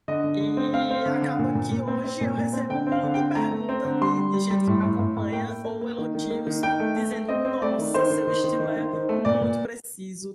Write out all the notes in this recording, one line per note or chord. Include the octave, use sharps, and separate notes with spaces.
D3 D#5
D3
D3
C4
C4 F5
C4
D3
D3
A#2
A#2
A#2
C4
C4
A#2
A#2
C4
D3 G5
C4
F5
D3
C4 G5
A3 A#5
A3
C4
D3
G3 C6
G3
G3
G3
A2
A2
A2
A2
A#3 G5
A#3
A#3
A#3
D#3
D#3
A#3
D#3
D#3 G5
A3
A3
A3
C4 D#5
C4
A3 D5
D#3
D#3 C5
D#3
D#3
D#3
D#3
D#3
D#3
A3
A#2 D5
A#2